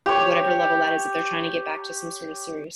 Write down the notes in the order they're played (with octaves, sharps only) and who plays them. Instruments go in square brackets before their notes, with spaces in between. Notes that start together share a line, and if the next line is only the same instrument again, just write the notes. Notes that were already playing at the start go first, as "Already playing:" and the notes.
[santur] G4 C#5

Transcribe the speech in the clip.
whatever level that is, if they're trying to get back to some sort of serious